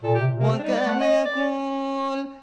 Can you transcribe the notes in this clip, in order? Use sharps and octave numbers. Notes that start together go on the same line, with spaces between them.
A#2 A4
G4
C3
A#2
C3 A#3
C4
D4
D#4
G3
D5
A3 F#5
D#5
D5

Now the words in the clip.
وكان يقول